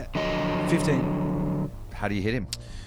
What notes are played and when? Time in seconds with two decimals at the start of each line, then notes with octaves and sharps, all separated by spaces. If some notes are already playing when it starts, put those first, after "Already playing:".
0.15 D3 F3 F#3 D#5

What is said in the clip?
Fifteen. How do you hit him?